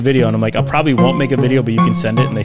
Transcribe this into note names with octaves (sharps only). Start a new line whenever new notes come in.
E3
C#3
F3 C6
C#3
F3 C#6
C#3 C#6